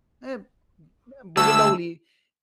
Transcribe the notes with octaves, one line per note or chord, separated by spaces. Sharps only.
D2 F#4 A4 E6